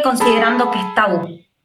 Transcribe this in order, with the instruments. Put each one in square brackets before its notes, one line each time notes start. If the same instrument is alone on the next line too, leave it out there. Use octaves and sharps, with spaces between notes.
[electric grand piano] G#4 A4 A5 B5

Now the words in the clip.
considerando que es tabú.